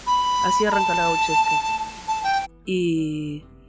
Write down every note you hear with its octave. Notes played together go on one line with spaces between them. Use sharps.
B5
B5
A5
A5
G5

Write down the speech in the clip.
Así arranca la gauchesca. Y